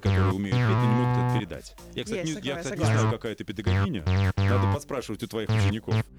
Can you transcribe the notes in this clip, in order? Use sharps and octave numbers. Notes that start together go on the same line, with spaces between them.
G2
F#2
G2
B2
A2
B2
A2
F#2
G2
F#2
G2
F#2
G2
A2
G2
A2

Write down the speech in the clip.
которые умеют петь, но не могут это передать. Я, кстати, Есть не, такое, я, кстати, не знаю, какая ты педагогиня. Надо подспрашивать у твоих учеников.